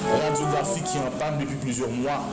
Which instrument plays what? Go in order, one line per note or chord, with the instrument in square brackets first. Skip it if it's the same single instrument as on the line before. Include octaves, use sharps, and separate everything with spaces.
[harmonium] G2 A#2 F#3 A3 A4 G#5
A4
F#4 G4
A#2 G3
F#4